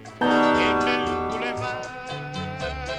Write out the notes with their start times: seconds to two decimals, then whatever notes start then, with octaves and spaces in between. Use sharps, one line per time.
0.21 B2 D#3 B3 D#4 G4 D5 A5 G6